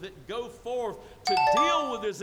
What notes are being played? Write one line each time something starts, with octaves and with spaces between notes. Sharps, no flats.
F#5
A5
D5
D6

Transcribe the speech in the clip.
that go forth to deal with his